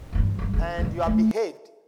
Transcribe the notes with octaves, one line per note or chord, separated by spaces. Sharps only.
E2 G2
G2
D3
E2 B2
A3